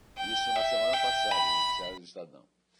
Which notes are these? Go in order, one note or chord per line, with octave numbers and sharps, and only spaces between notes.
G5
E5
G5
B5